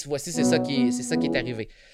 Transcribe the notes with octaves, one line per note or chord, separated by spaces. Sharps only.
B1 B2 F#3 B3
B3
C#2 C#3 E3 B3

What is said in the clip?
voici, c'est ça, qui est, c'est ça qui est arrivé.